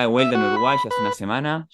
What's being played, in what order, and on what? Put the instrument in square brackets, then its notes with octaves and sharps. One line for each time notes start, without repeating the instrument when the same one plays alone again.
[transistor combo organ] E5
F#4
B5
B4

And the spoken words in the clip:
de vuelta en Uruguay hace una semana,